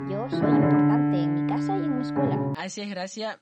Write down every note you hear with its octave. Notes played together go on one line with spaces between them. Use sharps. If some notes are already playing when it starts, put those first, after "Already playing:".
Already playing: C#3
E3
D3
C#3
D3
C#3
B2
C#3